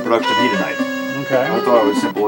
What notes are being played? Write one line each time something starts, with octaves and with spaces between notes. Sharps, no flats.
B4
C#5
G#4
B4